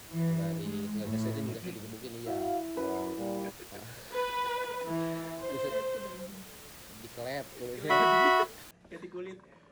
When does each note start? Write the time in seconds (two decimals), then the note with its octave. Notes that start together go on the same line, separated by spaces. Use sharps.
0.11 E3
0.64 G#3
1.05 A2
2.26 E4 F#4 F5 B5
2.77 F#2 B4
3.17 A#2 G3
4.15 B4
4.85 E3
5.40 C5
7.90 F#4 E5 B5